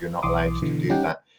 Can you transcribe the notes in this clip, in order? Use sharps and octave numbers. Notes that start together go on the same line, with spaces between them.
B1 E3 C6 D6 D#6
B2 D3 E3
G3 C#4 D#4 G4 F#5 G5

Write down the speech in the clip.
You're not allowed to do that.